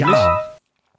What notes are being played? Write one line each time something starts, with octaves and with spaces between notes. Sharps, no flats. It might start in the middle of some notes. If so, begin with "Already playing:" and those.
D#5 B5 D#6 E6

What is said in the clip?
Ja.